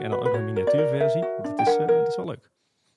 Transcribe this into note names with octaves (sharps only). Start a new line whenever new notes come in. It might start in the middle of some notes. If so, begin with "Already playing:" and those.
Already playing: F#4
B4
B4
F#4 C#5
A#4
D5
A#4
A#4 E5
F#4
D4
G5
A#4 F#5
A#4